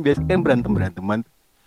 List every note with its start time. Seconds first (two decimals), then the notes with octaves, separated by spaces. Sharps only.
0.17 D#2 D#3 C4
0.36 C#3 F#3 A3 A#3
0.60 A#1
0.74 F#1 G2 D3 B3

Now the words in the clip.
Biasanya kan berantem beranteman